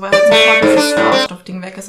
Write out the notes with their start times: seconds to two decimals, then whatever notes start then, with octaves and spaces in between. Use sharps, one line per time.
0.12 D5
0.31 A3
0.62 G#2
0.76 D4
0.97 A2
1.12 C4